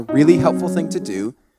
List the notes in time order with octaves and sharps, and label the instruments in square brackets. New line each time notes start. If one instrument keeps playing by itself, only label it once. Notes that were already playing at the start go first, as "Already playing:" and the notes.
[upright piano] D#4
[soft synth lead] G#3
[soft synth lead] F#3 [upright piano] C4
[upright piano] C#4
[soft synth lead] G#3
F#3
G#3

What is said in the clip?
really helpful thing to do